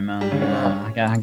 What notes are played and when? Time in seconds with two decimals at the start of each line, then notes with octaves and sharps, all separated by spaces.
0.21 G3
0.32 C#3
0.42 C#4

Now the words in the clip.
men eh, Ja. han, han